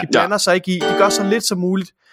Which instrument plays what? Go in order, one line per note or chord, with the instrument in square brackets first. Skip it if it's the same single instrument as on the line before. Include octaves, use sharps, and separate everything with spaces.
[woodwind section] A#3 D#4 D5 [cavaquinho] G4 A4 F#5